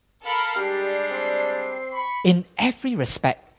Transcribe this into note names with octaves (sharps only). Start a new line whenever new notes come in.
A4 A#4 F5 B5
G3 G#3 D4 G4 C7
C4
B5 C#6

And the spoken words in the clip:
in every respect,